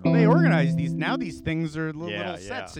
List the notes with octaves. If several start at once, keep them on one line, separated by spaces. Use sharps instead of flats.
E3 C4 E4